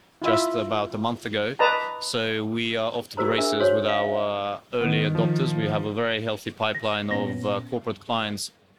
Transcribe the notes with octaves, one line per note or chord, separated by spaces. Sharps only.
E4 F4 E5
B4 D5 D#5 A5 A#5
F#4 G#4 A#4 C5 A#5
D4 G#4 A#4 E5
F#4 C5 C#5
F5
E5
D#3 B3
F3
A#6
A#2 B3 C#4 A#6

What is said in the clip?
just about a month ago. So we are off to the races with our uh, early adopters. We have a very healthy pipeline of uh, corporate clients